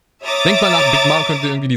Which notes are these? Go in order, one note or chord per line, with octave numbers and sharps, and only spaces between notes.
C#5 E5 A#5 D6 D#6 A6